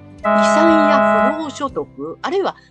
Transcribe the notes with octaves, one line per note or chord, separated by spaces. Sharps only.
G#3 E5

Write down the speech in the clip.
遺産や不労所得、あるいは